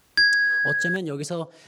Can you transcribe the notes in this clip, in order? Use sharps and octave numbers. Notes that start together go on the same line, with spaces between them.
G#6